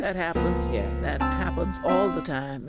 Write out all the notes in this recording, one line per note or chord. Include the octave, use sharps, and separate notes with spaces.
C#2 A#2 F3 B3
C4 A5 E6
C4 E5